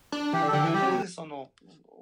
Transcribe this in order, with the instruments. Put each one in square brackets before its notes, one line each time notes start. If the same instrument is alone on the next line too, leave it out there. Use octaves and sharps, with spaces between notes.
[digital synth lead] D4
[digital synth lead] E3 [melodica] G4
[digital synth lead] D3
[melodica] A4
[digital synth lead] D3 [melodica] G4
[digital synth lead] E3
[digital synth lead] G3 [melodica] G4
[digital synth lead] F#3